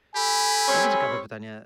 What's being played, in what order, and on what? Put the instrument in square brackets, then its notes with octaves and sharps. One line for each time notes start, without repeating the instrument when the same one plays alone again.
[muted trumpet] G4 [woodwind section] A4 B5 [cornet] G#5
[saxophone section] G3 C4 C#5